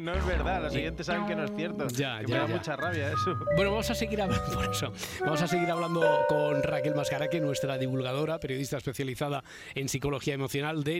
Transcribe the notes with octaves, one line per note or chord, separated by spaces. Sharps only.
D2
B1
G#3
E4
G2 A#2 G#6
G#2 B2 D#6
C#2 D5 B6
F#3 B4 D#6
G#2
F#4
D4
F5
C6
B4 C5 D5 A#5